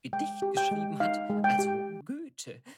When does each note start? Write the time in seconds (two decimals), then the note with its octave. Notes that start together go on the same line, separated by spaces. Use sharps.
0.13 G#3 G5
0.42 G4
0.57 G5
0.71 G#3
1.00 D#4 F5
1.30 G#3
1.44 G5
1.59 G4